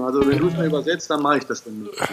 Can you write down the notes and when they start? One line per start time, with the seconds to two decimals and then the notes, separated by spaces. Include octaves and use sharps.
0.21 C#4
0.32 C3
0.43 E3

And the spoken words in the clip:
Also wenn du es mir übersetzt, dann mache ich das dann nicht.